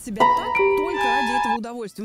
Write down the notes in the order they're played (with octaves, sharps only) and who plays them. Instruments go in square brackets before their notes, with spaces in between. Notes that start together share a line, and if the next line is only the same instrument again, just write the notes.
[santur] A#5 B5
[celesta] G4 D7
[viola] G#5 A5